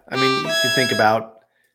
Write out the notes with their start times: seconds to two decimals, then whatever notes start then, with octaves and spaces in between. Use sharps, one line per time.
0.15 G4
0.46 E5 G#6